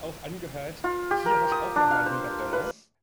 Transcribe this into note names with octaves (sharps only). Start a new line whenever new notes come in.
F4
G4
A#4
D#6
D4
F5
C5
B4